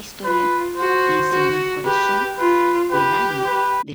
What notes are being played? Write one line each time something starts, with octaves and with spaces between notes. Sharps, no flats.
F4 B4
F#4 C5
F#4
G4 B4
F4 B4
G4 B4
B4